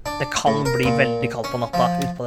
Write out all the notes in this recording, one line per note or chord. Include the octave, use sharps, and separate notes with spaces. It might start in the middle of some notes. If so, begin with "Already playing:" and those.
D4
A2
A#4
A#2
C#4
F3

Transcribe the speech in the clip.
Det kan bli veldig kaldt på natta ute på